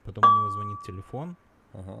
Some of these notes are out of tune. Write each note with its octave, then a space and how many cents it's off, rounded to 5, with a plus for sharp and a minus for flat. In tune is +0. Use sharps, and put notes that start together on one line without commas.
D6 -35